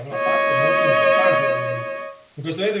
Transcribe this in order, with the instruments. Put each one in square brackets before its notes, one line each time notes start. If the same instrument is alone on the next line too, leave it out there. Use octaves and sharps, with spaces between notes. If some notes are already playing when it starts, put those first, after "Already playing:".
[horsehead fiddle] C#5 D#5